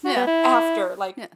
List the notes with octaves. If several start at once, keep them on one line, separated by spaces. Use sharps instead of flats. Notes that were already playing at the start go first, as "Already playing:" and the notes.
F#4
B3
E4